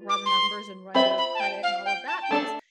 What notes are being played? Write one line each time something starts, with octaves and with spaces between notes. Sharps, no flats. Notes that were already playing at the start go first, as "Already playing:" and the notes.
Already playing: F4 B4
D6
C6
C4 F4 C5 E5 B5
B5
A5
G5
F5
G5
A5
G5
A3 D4 A4 D5 A5